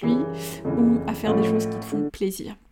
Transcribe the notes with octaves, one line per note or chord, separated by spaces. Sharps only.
F#2 C#3 E3 G3
F#1 F2 C#3 E3
A1 A2 F3 A3
D3